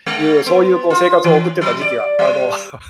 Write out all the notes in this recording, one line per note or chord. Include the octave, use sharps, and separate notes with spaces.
G#3
B3
F4
E3
F#3
D5
G3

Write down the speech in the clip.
いう、そういうこう生活を送ってた時期が、あの